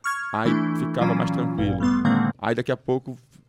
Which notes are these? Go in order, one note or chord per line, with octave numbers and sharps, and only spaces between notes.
C#6 F6 G#6
E3 A3 D4 E4
A#2 E3 F#3 C#4 F4
A1 G2 A#2
G3 A3 B3 C6
A#2 D3 D#3 G#3 A#3 C4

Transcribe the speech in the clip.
aí ficava mais tranquilo. Aí daqui a pouco